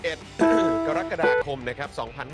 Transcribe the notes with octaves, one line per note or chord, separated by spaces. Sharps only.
E4 A4
A4 B4